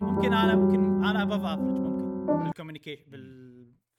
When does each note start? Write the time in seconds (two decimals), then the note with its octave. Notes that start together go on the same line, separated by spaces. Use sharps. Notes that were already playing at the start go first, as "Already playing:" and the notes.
Already playing: F#2 E3 G3 A3
0.16 G3
0.43 F#3
0.52 G3
1.58 C4
2.28 E3 D4